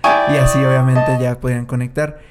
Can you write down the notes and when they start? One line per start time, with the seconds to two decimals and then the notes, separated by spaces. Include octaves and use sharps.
0.04 E4 G4 D5 G5 G#5 C#6 D#6
0.95 D#5 A5